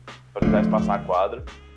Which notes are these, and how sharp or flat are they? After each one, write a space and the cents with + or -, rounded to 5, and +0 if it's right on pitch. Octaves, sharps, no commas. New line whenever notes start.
D3 +0 F3 +25 A3 -30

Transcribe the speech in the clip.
para tentar espaçar a quadra.